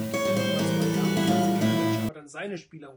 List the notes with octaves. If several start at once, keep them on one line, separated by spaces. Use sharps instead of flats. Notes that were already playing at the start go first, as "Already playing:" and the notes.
Already playing: A2
C#5
G3
C5
E3 A#4
A4
G3
F#4
E4
A2 F4
A2 E4